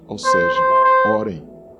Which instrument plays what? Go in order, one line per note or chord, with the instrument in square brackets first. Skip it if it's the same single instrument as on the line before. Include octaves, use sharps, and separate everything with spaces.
[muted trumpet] C5
C5
C5